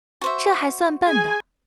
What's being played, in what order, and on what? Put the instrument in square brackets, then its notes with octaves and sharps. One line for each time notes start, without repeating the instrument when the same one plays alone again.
[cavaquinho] F#4 C5 E5
[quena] G#4 [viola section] G#5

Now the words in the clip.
这还算笨的。”